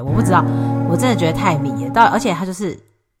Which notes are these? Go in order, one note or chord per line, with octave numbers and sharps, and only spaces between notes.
A#2 D3 D#3 C#4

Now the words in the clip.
我不知道，我真的觉得太迷了。到而且它就是。